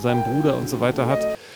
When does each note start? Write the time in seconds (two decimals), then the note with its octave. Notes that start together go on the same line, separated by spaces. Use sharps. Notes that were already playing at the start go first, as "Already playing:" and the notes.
Already playing: G#5
0.08 A#3 G5
0.26 F#3
0.42 C#3
0.59 D3
0.77 F#3
0.93 A3
1.10 A3 D#5